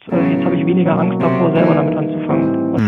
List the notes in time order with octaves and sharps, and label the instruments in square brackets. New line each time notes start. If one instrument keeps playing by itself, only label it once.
[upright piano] A2 F#3 B3 [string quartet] C#3
[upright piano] B2 F#3 A#3
[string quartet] C3
[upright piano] D#3 G3 A#3 D#4 [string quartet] E3
[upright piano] A2 E3 G3 C4 D#4